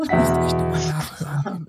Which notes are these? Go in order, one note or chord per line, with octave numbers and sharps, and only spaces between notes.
E2 B2 E5 F#5 B6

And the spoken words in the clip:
Ich musste echt nochmal nachhören.